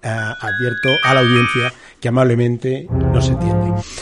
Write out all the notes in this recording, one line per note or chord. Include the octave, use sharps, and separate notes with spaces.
F#6
G#6
D7 G7
D6 D#6 G6 A#6 C#7
D#6 E6 A#6 D#7
B1 E2 C3
G#2 F3